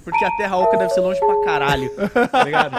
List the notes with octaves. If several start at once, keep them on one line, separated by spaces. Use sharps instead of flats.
A5 A#5 D7 D#7
A#4 E5 A5
C#5
G#4 A5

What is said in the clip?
Porque a Terra Oca deve ser longe pra caralho. Tá ligado?